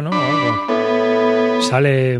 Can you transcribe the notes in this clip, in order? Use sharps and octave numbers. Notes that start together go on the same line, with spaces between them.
D4 B5
A2 B3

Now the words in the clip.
¿no? O algo. Sale,